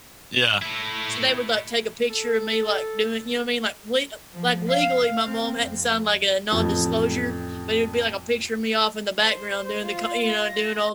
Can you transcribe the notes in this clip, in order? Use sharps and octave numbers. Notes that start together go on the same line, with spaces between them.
A3 E4
A4
F3
F5
C4
F2
A1 F2
C5
F4
A#6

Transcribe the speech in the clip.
Yeah. So they would like take a picture of me, like doing, you know what I mean? Like, le- like legally, my mom hadn't signed like a non-disclosure, but it would be like a picture of me off in the background doing the, you know, doing all